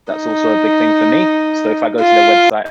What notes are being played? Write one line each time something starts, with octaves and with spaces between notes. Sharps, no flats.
D#4
F4